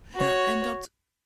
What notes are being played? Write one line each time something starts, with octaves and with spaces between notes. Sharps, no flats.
F#4 C#5